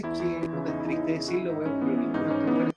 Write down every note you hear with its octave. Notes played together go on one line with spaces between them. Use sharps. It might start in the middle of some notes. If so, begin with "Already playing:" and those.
E2 E4
E2
E3
C#3
E2 D#4
E2 E4
D#4
E3 E4
C#3 D#4
F#4
E3 E4
G#2 D#4
G#2 C#4
E3 B3
E3
G#2 D#4
G#2 C#4
E3 B3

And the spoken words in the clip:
Es que, puta, es triste decirlo, weón, pero ninguno de estos weones